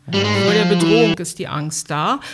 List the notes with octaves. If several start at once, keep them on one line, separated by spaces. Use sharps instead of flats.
G3
G#3
G3
F3
E3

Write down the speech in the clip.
Mhm. Vor der Bedrohung ist die Angst da.